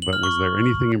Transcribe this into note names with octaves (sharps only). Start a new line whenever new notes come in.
F#7
F6
C#6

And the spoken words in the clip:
but was there anything in